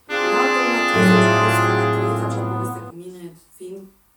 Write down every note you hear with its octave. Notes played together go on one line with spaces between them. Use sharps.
C4 D4 F4 G#4
A2 F#3
B3